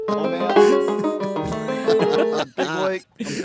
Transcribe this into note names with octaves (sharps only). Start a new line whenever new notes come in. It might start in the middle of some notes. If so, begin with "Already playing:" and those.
Already playing: A4
G#3
C4
G#3
G4
G#3 F#4 G#4
C#4
G#3
D#4
G3
D#3
A3
C4
A3 A4
F#3 G#4 A#4
A3